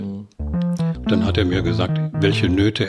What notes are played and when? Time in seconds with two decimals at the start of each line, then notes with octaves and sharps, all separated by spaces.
0.39 D2
0.53 F3
0.79 E3
0.94 B1
1.06 A3
1.27 F2
1.52 A1
1.67 A2
1.89 D#3
2.14 D#3
2.31 A2
2.48 F2